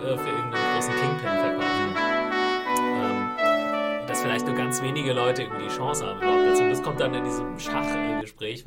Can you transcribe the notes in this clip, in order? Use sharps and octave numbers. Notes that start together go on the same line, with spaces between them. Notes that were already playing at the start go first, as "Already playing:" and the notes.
Already playing: F#2 D3 F#3 B3
A4
D3 F#3 B3 D4 F#4
F#4
F#2 F#3 D4 E4
F#4
B2 A3 D4 E4
F#4
B2 B3 D4 B4
A4
A2 A3 D4 E5
D5
D3 B3 D4 F#4
F#4
A2 E3 B3 D4
F#4
D3 F#3 B3 D4 A4
A4
A2 A3 D4 F#4
B2 F#3 B3 D4
D3 A3 D4